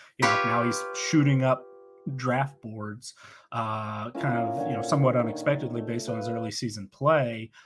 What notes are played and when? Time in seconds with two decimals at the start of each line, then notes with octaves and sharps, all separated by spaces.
0.22 F4 G4 B4 C#5
4.14 C#4 E4 F4 A#4
4.57 A#2 D3 C#5
5.19 D#3
5.75 A3
6.07 B4 F5